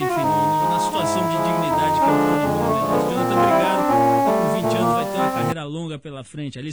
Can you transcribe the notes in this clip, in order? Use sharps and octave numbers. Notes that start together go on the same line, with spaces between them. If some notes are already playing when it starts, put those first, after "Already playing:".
F#4
F4
E4
G#2 D#4
F3 G#3
D#4
G#2 E4
F3 G#3
F2 D#4
C#4
D3 F3 G#3 D4
F2 G#3
A#3
A3
D3 F3 G#3
B3
B3
A#2 C4
F4
G3 E4
D#4
D4
A#2 C#4
G3 A3
A#2 A3
A#3
G3
C4
A#2